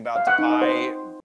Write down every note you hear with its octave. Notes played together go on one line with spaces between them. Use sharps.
F5
F#5
D#4
D#5
C5